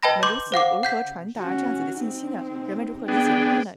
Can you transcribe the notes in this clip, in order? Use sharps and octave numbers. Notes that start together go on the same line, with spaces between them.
B4 D#5 G5 A5 B5 A#6
C6 D6 G6
C5 F5 F#5 D6
F#5 G6 B6
C#4 F#4
C4 D#4
B3 D4 G#4 G5